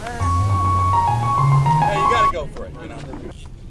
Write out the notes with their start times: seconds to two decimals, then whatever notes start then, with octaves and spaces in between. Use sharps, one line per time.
0.20 F2 C#6
0.39 G#2
0.49 F#2 C#6
0.65 C#6
0.79 C#6
0.93 A#5
1.07 A#2 G#5
1.23 C#6
1.38 C#3 C6
1.52 C6
1.66 D#3 A#5
1.82 G#5
1.96 C#6
2.05 C6
2.15 C#6